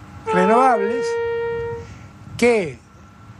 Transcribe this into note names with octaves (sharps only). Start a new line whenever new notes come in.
A4
A#4